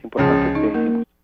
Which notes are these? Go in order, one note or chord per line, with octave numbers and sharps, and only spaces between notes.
C#2 C#3 F3 C#4 C#5
D#4 D#5
A#3 A#4